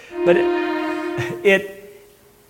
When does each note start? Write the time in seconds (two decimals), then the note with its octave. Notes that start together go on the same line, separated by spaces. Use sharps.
0.14 D#4 F4